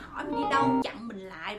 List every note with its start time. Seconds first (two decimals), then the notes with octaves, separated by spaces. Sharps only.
0.22 D4
0.33 A#4
0.43 G#4
0.52 G4 A#4
0.60 C3